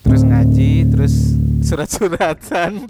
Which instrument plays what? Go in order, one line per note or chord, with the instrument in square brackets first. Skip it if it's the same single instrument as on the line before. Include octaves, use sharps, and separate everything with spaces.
[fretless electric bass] D2 A2 C4